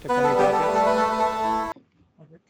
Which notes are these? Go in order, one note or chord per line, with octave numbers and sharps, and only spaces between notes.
B3 B4
G3 A4
G4
G3 A4
A3 B4
A4
A3 B4
A4
A3 B4
A4
A3
E4